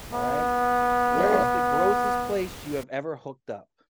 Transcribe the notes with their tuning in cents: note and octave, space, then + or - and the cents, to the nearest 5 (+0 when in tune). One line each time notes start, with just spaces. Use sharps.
B3 -15